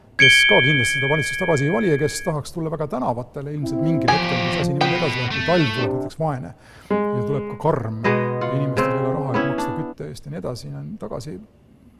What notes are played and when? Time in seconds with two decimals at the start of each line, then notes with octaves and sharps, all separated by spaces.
0.19 G#6 C#7 D7 G7
3.62 C4 E4
4.08 E2 F3 G4 G#5
4.81 B2 B3 G5
5.31 A3
5.76 C3 D4
6.90 G#3
8.04 B2 G#3 B3 D#5
8.41 F4 F#5
8.77 C#3 C4
9.34 B3 C#4 E4
9.58 D4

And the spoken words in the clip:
kes ka kindlasti seda valitsust tagasi ei vali ja kes tahaks tulla väga tänavatele ilmselt mingil hetkel, kui see asi niimoodi edasi läheb, kui talv tuleb näiteks vaene ja tuleb ka karm ja inimestel ei ole raha, et maksta kütte eest ja nii edasi, tagasi.